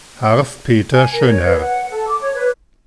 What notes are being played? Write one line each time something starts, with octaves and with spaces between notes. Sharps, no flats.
G#5
A#4
C#5
B4
F#5
A4
D6
C#5
B4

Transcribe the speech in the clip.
Harf Peter Schönherr